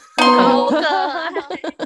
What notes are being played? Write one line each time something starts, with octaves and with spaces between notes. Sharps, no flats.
B3 D#4 A#5 C6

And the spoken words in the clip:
好的。